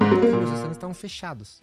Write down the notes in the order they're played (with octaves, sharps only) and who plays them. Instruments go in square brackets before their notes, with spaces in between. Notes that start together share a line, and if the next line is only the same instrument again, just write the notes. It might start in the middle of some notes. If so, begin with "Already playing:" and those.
[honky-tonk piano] G#2
F#3
A#3
A#2